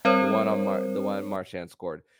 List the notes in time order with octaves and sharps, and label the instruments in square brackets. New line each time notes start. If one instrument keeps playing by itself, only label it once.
[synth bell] G3 C4 A#4 C5 C#5